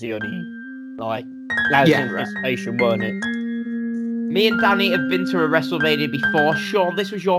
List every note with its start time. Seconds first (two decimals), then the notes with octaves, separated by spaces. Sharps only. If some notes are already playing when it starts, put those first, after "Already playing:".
0.21 A#3 G6
0.64 C4
1.07 C4
1.50 A#3 A#6
1.57 G#6
1.65 G6
1.73 G#6
1.93 G#3 A#6
2.36 G3 A#6
2.79 G3 C7
3.00 A#6
3.22 A#3 G#6
3.65 A#3
4.51 F6
4.59 G6
4.67 F6
4.94 C4 G6
5.38 F6
5.80 A#3 G6
6.23 G#3 G6
6.38 G6
6.52 G6
6.66 G3